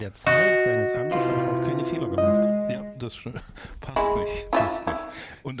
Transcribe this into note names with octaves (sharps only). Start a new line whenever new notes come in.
F#4 D#5
C3 E3 F4
G#3 D#5
G#3 E4
E4 F4 E5
E4